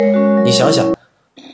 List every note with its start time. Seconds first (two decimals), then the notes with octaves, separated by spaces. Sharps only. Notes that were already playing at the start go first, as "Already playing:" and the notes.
Already playing: G#3 A#4 C#5
0.14 C#4 F#4
0.37 F#3
0.61 C#4 E4